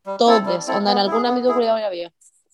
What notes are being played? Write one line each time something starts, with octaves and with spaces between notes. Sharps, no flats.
G3
C4 E4 A4
G3
C4 E4 A4
B3
E4 G#4
B3
E4 G#4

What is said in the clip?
Todos, onda en algún ámbito cuidado de la vida.